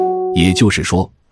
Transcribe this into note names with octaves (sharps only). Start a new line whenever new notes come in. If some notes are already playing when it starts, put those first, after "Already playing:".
Already playing: F#4